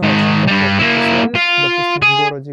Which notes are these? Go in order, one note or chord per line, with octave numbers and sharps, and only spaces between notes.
G#2 D#3
G2 G3
A#3 E4
F4
G#4